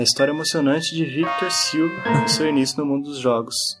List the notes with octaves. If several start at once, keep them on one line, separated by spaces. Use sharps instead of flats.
A6
D#4 C#5 F5
C5
A2 A#3 A#5 G#6